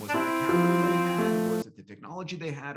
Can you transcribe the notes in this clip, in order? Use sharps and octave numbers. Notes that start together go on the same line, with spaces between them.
D4
C4 E4
F3
F3
A3